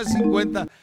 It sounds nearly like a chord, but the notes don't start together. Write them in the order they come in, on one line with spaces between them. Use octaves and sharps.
A3 B3 G#3 A#4 D#4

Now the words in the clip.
es 50.